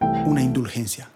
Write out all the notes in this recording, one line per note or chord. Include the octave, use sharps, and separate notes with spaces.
C2 C3 E3 A3 G5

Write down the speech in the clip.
una indulgencia?